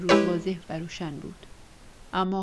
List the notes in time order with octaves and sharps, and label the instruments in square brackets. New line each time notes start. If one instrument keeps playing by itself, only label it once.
[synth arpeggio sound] G#3 E4 G4 B4 C#5